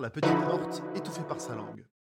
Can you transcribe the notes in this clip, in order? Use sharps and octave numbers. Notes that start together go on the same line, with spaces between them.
D3 F3 D#4 E4 F#4 B4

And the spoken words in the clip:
la petite morte, étouffée par sa langue.